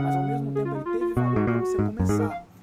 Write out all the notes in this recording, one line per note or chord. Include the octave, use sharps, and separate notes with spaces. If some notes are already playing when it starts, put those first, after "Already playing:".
Already playing: C#3 F#5
G#4
F4
D#4
F4
F4
B2 F#4
G#2
A#2
G#2
F#2
G#2 G#4
A#4
F5